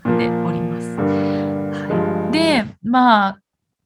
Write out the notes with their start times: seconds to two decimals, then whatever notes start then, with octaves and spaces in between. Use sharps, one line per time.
0.05 A#2 F3 A#3
0.98 G2 D3 G3 A#3
1.90 G2 F3 G#3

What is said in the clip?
ております。はい。で、まあ、